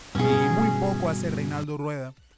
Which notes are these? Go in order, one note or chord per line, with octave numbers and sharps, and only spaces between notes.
G2 B2 C#4 G#4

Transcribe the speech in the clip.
y muy poco hace Reinaldo Rueda